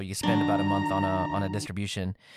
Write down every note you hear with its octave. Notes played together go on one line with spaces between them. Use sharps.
D#3 F#3 D4 A5 A#5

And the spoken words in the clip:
You spend about a month on a on a distribution.